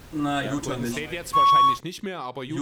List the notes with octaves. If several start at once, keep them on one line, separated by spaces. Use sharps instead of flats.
C#6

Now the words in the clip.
Na, Utah Golden nicht. State jetzt wahrscheinlich nicht mehr, aber Utah.